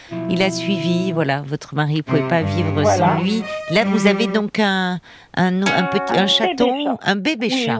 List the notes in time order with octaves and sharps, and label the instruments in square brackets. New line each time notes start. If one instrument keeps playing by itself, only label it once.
[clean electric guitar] B2 F3 F#3 [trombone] E4
[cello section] C3
G2
F#3
D#5
G3
[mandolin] C#4 F#4